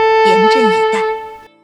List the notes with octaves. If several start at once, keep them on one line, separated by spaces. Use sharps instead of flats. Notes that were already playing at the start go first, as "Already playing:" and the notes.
Already playing: A4